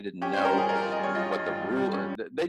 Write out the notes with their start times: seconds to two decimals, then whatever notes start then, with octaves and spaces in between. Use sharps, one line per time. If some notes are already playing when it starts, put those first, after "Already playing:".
0.22 C#4 G4
0.34 C#4 C5
0.45 A#4
0.53 G3 G#4
0.69 F4 A#4
0.84 F4
0.92 D#5
0.99 G3 C#5
1.15 F4 D#5
1.31 G2
1.46 F4
1.62 G3
1.77 G3
1.93 C#4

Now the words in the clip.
didn't know what the rule. They